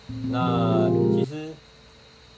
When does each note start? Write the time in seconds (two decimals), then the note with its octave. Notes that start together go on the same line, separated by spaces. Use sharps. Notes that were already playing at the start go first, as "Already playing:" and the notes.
0.09 A#2 C4
0.24 A#2 C4
0.41 F3
0.47 G4 A#4
0.56 A#2
0.71 G#3 F4 G#4
0.87 C#3
0.94 G4 A#4
1.02 G#3